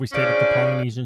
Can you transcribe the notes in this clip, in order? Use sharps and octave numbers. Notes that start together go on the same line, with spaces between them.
C#3 F3 C#4 D4 D5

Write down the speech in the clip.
We stayed at the Polynesian.